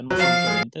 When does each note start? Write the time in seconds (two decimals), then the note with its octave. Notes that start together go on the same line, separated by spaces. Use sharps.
0.10 F#3
0.19 F3 F5
0.47 G#3